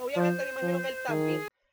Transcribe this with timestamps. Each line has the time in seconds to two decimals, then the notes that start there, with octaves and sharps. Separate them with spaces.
0.16 F3 C5 D5
0.62 F3
1.08 D#3 G#4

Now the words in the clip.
Obviamente me imagino que él también